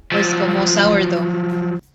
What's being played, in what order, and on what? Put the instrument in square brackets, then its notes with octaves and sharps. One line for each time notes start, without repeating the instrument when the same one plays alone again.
[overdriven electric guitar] F3 F#3